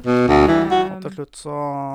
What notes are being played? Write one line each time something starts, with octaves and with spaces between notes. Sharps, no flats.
B2
D2
E3
F#4